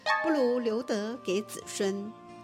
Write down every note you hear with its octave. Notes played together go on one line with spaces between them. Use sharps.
D#5 G#5 A5 C#6